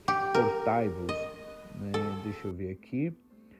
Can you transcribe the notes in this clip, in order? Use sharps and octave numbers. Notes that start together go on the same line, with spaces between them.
G4
A#4
D#5
A4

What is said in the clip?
Portai-vos, né, deixa eu ver aqui,